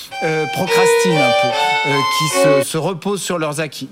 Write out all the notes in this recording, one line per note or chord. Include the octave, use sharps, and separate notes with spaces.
G5
A#4 B4
D5 G5
A4 F#5
C6
C#4 F#4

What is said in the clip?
euh, procrastinent un peu, qui se, se, reposent sur leurs acquis.